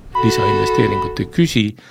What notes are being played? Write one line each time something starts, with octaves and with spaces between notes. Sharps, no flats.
F#4 A4 B5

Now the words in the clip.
lisainvesteeringut ei küsi,